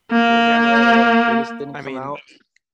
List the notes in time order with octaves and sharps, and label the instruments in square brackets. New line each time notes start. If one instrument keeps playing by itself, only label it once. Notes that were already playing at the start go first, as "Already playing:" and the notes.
[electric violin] A#3